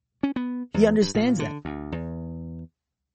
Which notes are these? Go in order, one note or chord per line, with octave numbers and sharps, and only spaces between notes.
C#4
B3
E2
G2
A#2
D3
D2
E2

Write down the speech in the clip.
He understands that.